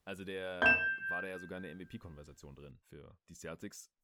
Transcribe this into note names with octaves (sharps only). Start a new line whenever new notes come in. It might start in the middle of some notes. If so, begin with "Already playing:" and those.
G6 E7